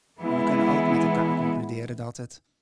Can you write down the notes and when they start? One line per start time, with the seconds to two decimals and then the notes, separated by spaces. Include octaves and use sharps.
0.19 E3 G#3 B3 E4